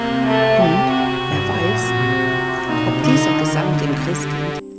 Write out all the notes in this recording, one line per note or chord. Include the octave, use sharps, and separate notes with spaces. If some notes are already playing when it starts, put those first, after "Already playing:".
Already playing: C3 A#3
A3
G4
F#4
G2
A2
A#2
C3
A#2 D#4
C3
D3 D#4
D3
D#3
D3
D3
C3
D3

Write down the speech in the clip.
Und, wer weiß, ob dieser Gesang dem Christkind,